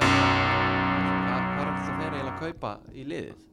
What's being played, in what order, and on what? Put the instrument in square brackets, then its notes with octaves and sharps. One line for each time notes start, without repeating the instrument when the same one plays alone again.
[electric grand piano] B1 F#2